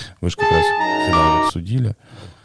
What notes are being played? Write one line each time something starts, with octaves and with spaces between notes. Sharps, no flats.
G#4 A5
F#2 D#4 A#5
D6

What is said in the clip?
Вы же как раз финал этот судили.